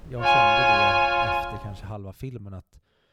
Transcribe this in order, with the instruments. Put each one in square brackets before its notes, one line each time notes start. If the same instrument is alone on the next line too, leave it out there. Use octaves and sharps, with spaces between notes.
[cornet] F4 [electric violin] C#5 G#5